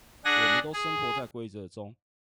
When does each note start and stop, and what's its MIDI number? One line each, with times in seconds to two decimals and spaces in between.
0.25 0.59 62
0.25 0.59 68
0.25 0.59 78
0.25 0.59 80
0.25 0.59 94
0.73 1.18 68